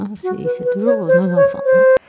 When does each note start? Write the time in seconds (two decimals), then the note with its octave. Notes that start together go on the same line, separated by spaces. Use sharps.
0.23 F#4
0.44 B4
0.65 B4
0.86 C#5
1.08 C5
1.36 C#5
1.65 C5